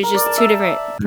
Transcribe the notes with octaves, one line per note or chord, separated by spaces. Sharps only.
A#4
D5
A5
E5